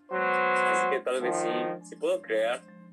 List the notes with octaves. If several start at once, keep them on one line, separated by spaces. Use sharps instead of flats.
F#3 B3 C5
D#3 F3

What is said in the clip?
Así que tal vez sí, si puedo crear